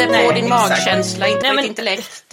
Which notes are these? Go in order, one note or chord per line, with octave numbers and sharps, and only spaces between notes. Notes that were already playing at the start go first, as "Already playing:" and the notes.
Already playing: A2 G#3 E4
C#5
C3 F#3 D#5
E5
F#5
C#5
A2 F#3 D#5
C#5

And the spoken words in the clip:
inte Nej, på din exakt. magkänsla, inte Nej, på men- ditt intellekt.